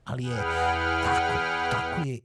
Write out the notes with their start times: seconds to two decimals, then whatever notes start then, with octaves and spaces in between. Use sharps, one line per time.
0.21 E2 G#4 B4 F#5 G5 F6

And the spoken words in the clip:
ali je tako tako je